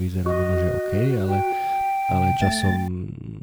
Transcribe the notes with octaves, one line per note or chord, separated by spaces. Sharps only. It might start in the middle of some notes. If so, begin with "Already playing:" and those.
F#4 D#5
G5
C3
A3 A6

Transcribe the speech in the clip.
vyzerá možno, že OK, ale, ale časom,